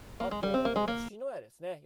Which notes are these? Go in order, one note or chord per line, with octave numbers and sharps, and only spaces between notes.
A#3
G#3
G3
C4
A#3
G#3
A#3